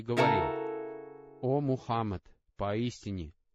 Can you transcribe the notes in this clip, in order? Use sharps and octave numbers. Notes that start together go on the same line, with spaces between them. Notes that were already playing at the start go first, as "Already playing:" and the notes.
C#3 E4 F#4 A4 A#4